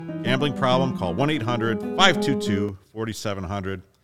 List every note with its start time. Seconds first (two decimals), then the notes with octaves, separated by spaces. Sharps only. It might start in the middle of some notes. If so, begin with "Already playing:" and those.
Already playing: E3
0.08 D#4
0.24 G3
0.39 B3
0.56 G3
0.71 F3
0.88 F3
1.03 A#3
1.19 D#4
1.35 E4
1.50 G#3
1.66 G#3
1.83 B3
1.99 G#3
2.14 G#3
2.29 G#3
2.46 G#3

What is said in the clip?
Gambling problem? Call 1 800 522 4700.